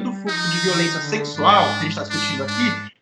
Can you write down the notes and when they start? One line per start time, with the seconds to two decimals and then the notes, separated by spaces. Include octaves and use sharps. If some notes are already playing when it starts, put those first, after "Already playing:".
Already playing: G3
0.27 F3 D#4
0.64 D#3
1.01 D3
1.36 G#2 D4
2.10 G#2 D4
2.47 D4